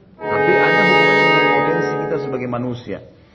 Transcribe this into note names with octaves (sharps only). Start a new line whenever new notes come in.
D2 B3 D#4 G#4